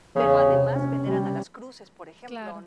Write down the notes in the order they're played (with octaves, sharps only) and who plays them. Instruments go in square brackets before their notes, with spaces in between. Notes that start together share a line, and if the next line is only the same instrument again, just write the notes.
[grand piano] E2 [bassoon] C#3
[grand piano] C3
C#4
G3